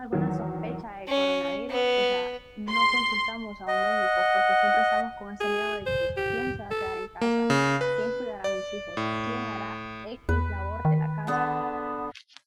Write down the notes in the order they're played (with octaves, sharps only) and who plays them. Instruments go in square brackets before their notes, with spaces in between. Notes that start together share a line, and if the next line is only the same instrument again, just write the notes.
[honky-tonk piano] E2 D#3 F#3
[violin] C#4
B3
[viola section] C6
[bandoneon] D#5 [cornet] F#5
[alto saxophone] G#4
C5
G4
A4
[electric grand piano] A#3
C#3
B4
D5
A2
[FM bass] E2 [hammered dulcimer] B4
[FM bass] D#3
[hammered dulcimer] D3 B3 A4